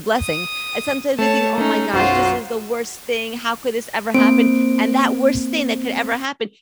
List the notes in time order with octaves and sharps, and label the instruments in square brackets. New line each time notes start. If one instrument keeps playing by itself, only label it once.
[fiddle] D#6
[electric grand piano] A3 [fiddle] C#5 A5
[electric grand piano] A3 C#4 [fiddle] D#4
[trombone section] B1 F#3 F#4 [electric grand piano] F#2 [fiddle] F4 C5
[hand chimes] A#3 C5 D7 [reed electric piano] C4